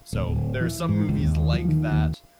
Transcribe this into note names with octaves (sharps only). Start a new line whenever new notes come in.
D1
D1
E3
G#2
C#2
D#2
F3
D#3
D#2